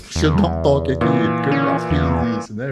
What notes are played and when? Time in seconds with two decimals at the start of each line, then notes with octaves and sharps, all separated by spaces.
0.15 E2
1.01 A#2 E3
1.52 C#4
1.90 E2